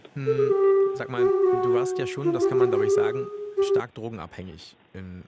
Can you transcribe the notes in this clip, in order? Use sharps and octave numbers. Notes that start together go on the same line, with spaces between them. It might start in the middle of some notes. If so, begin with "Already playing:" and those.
A4
G#4
G4
F#4
G4
F#4
F4
G4
F#4
G4
G#4
G4